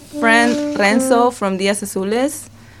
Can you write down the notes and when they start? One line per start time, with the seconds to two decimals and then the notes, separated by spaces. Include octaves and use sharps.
0.14 D4
0.90 C4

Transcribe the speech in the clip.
friend Renzo from Dias Azules